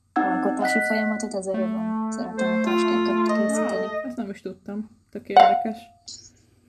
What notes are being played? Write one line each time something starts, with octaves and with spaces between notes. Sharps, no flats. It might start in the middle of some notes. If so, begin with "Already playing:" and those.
C4 D#4 F#5 E6 G#6
D#5 F#5 F#6 B6
A3
C5
F4
D#5
F5 F#5